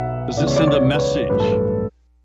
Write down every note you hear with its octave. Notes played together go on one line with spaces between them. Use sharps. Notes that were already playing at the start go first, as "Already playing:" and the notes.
Already playing: B1 B2 F#3 B3 E5 F#5
C#2 C#3 E3 B3 D5
C#5
D5
C#5
D5
C#5
B4
C#5
A1 G2 F#3 A3 B4
A4
B4